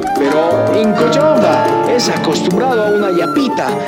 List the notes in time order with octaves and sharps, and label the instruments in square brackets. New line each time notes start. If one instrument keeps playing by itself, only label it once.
[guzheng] B3 D#4 F4
G#2 D#3 F4 A#5
A#2 A3 C#4 D4 G#4
F2 F#3 D5